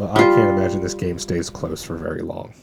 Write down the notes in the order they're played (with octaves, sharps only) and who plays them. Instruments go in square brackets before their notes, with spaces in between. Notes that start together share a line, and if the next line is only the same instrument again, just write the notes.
[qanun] G3 F4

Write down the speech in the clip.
I can't imagine this game stays close for very long.